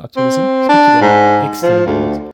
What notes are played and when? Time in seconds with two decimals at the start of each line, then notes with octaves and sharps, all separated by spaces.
0.17 C4
0.69 D4
1.01 G#2
1.63 F3
1.86 D2